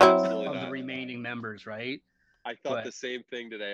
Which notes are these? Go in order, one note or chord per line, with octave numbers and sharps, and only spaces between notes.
F#3 C4 E4